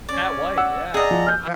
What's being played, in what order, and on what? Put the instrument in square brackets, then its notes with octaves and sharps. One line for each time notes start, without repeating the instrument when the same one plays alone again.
[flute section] C#4 [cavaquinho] D5
[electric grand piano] F#5 E6
[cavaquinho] G#4 D#5 [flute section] D5 A#5
[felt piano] F3
F6 G6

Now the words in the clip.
Pat White, yeah. I